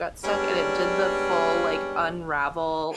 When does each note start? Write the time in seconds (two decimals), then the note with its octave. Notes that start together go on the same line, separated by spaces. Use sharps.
0.24 G3 G#3 B3 C#4 D4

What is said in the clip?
got stuck and it did the full like unravel